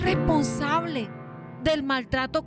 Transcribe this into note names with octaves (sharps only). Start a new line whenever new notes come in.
A#2 D3 F3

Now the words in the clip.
responsable del maltrato